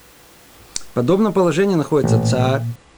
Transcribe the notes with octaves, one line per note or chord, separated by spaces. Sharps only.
A1 A#2